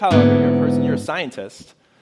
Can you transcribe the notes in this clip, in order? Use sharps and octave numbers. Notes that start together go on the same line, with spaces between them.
G#2 D3 A#3 B3 E4